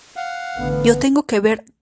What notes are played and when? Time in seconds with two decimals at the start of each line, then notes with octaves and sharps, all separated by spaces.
0.16 F5 F#5
0.56 A1 D3 B3